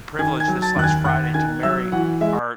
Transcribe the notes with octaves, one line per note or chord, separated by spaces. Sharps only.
D#3 G#5 G#6
G#5 G#6
F#3
A5 A6
D#2 F#6
G#5 G#6
D#2 F#5 F#6
D#3 G#5 G#6
F#3 E5 E6
E3 F#4 F#5
G#3 E5